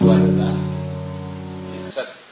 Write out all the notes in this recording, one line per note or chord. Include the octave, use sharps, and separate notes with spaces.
F#2 D3 F#3